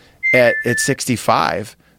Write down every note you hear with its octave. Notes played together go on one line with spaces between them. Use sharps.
C7
A6
A6